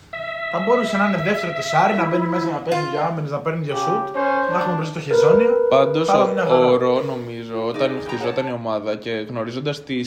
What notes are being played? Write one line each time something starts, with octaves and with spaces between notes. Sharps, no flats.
E5
E4
F4
C#3 G4
C#4 C5
D4
A#4 B4
F4
D#4 G#4 D5
G2 G5 A#5
C#5 F#5 A5